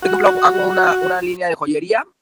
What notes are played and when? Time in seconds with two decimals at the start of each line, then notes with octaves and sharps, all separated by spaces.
0.02 F#4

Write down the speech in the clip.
por ejemplo, hago- hago una, una línea de joyería